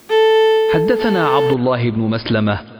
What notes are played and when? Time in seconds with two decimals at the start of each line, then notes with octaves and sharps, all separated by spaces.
0.09 A4
0.97 A4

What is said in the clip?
حدثنا عبد الله بن مسلمة